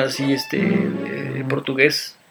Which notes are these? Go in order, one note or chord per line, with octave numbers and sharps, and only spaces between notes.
A5
A2 F3 G3 A3
C#4
C3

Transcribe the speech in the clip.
así este eh, portugués.